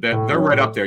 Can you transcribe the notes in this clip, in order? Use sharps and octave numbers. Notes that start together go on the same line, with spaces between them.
A2
F#3 C#4
A2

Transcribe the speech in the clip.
They're, they're right up there.